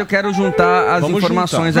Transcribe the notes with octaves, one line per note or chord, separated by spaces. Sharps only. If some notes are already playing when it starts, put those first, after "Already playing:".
G#5
G5
B4
A4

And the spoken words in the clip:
eu quero juntar as Vamos informações juntar.